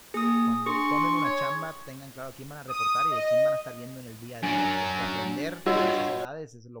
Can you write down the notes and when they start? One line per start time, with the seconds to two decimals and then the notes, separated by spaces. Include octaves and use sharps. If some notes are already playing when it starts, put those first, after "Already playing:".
0.14 A#3 G#4 D#6
0.66 D4 G#4 C6 C#6
1.24 C#5
2.69 D#6
3.12 D#5
4.43 F#2 F#3 D4 G#5
5.67 G2 F4 F#4 C#5 D#5 F#5 E6